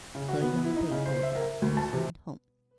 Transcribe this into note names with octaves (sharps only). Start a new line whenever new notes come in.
C#3
F#4
B3
E4
D#4
C#3
C5
E5
A#4
D2
A5
C3